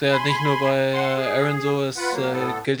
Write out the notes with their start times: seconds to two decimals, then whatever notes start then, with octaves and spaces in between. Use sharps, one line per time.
0.12 G#5 B5 C6
0.94 F#5 C6
1.17 G#4
1.97 F4 B4 F#5
2.12 F#3 A#3
2.32 A2 B3 A4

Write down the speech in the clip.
ja nicht nur bei äh, Aaron so, es äh, gilt